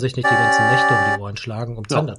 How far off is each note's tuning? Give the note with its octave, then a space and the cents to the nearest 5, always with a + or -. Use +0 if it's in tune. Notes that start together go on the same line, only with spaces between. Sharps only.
C#4 -5 G4 -10 D5 -5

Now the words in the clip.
sich nicht die ganzen Nächte um die Ohren schlagen, um Zander ja.